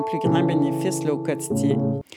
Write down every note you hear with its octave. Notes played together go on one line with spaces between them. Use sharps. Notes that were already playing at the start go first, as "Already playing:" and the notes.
Already playing: A4 E5 A5 C#6
C#3 E3
A2 C#3
A2 C#3